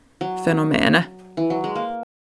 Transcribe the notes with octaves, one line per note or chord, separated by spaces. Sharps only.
F#3
E3
F#3
G#3
A#3